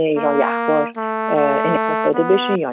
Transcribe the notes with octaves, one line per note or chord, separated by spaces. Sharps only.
A#3
A3
A3
B3